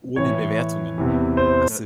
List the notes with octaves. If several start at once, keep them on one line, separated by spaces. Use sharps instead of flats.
A2 E3 C#5
E2 C3 E3
C5